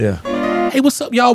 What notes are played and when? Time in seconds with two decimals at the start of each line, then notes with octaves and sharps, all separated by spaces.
0.25 G#3 B3 D4 F4 C#5
0.34 D5
0.43 D#5
0.52 F5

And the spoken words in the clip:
Yeah. Hey, what's up, y'all?